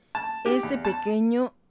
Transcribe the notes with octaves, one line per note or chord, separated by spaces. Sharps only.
A5
G4
E2
A5